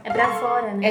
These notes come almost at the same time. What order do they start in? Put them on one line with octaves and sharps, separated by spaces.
F5 A4 C6 C#6